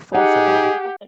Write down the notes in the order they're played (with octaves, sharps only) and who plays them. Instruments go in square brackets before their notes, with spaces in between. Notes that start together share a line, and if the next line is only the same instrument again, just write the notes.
[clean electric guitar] D#4 [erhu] G4 [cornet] G#4 [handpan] F#5